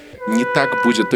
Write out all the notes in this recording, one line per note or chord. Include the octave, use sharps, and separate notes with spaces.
B4